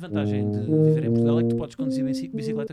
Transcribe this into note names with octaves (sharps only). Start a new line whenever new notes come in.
G#2
D#3
A#2
C4
A3